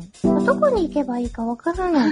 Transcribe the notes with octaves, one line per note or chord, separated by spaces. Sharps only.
G3 B3 E4 G4